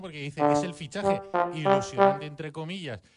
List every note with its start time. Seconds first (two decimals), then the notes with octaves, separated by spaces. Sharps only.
0.39 D3
1.03 G3
1.34 F3
1.65 G3
1.98 G3